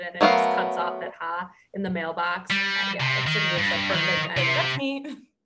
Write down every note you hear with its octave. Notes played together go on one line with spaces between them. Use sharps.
F#3 A3 B3 A#4 F5
G3
C3
D#3
G2
D#3
C3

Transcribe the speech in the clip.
in. It just cuts off at ha in the mailbox. Yeah, it's she's just like perfect fine. like ending. that's me